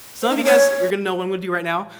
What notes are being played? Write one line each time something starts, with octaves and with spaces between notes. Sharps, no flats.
C5
D#4
A#3
C#5